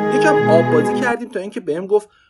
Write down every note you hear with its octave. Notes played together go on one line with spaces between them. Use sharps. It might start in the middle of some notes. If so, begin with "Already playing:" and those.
Already playing: D#3 G#3 G#4
B2 G#3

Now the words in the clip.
یکم آب بازی کردیم تا اینکه بهم گفت